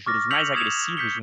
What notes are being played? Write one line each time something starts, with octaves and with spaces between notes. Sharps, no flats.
C#6 D6 F6 A6 A#6
E6 G6 B6 C#7 F7 F#7
D#6 G#6 E7 F7
G6 B6 C#7 G7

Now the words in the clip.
juros mais agressivos no